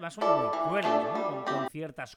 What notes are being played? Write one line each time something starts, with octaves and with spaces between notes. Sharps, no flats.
E4 A4 D5
E3
A3 D4 A4 D5
G3
C4 E4 G4